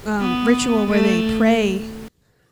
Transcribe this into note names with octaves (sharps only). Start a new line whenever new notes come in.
B3
A3